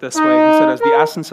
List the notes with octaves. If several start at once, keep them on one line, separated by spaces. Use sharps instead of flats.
D#4
A#4